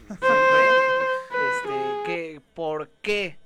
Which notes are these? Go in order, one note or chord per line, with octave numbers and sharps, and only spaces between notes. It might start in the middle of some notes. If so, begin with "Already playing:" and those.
C5
B4
G#4